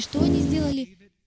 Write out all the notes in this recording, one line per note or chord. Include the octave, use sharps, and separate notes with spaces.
F#1 E2 C#3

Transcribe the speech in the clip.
что они сделали?